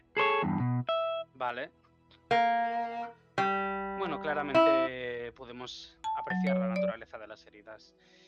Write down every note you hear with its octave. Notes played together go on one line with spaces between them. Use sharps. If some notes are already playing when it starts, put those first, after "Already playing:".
G#4 A4 C5 C#5
E2 G2
B2
E5
A#3
G3
E4
A5
F#3
C#5
D5